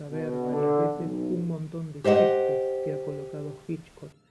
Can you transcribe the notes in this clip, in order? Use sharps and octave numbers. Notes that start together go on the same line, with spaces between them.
B2
D3
B1
G4 C5 D#5 E5 F#5